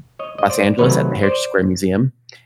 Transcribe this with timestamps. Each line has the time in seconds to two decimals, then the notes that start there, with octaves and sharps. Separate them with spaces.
0.19 C#5 D#5
0.38 D#5
0.50 C5 D5
0.79 C3 D#3 F#3 A3 B4 C#5
1.23 C5 D5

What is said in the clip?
Los Angeles at the Heritage Square Museum,